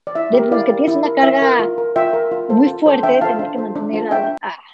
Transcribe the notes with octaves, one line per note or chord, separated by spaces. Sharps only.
D5
E4 E5
G4 A#4
E4 D5 F5
G4 A#4
E4
A#4
E4 E5
A#4
F4
A#4
F4 E5 G5
A#4
F4
A4 C5
F4
A4 C5
D4 E5 G5
F4 A4 C5 F5 A5
D4
F4 A4 C5
D4
F4 A4 C5
D4 E5 G5